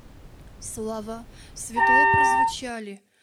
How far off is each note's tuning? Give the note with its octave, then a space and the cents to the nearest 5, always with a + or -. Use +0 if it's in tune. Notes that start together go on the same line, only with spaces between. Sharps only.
G4 +0 A#5 -40